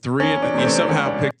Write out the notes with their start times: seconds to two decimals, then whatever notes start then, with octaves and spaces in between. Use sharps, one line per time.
0.20 E2 C#4
0.42 D4
0.54 C3 E3 A3 C4
0.66 C#4
0.89 C#2 C#4
1.06 D4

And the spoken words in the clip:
three, and you somehow picked